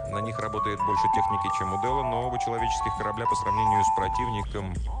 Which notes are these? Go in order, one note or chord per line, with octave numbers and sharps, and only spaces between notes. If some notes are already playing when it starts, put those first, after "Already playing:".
Already playing: C#5 E5
C#6
D6
C#6
B5
B5
A5
G5
C#6
D6
G5
A5
B5
E5
F#5
G5
A5
C#6
C#6
B5
B5
A5
G5
A5
B5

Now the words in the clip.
На них работает больше техники, чем у Делла, но оба человеческих корабля по сравнению с противником–